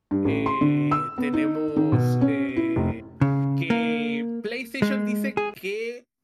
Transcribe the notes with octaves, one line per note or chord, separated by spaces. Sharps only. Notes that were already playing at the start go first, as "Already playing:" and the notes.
G2
A1
C6
D3
E6
B3
D#4
D#3
B2
C#4
E4
F1
C#3
A#3
G#3
G#4